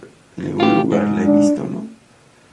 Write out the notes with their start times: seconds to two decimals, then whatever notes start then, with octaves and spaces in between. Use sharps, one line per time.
0.60 A1 F4 G4
0.92 G#2
1.25 D4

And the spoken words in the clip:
en algún lugar la he visto, ¿no?